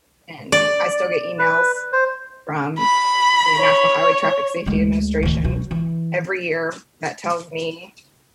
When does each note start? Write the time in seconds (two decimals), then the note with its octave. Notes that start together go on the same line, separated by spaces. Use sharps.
0.52 D5
1.39 B4
1.93 C5
2.79 B5
3.58 C#5
4.66 D2 G#3
5.23 D1 D#3
5.44 B2 F#3
5.71 E3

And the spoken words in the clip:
And I still get emails from the National Highway Traffic Safety Administration every year that tells me